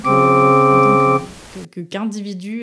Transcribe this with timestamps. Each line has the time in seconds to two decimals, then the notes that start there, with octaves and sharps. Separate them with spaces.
0.05 C#3 C4 D6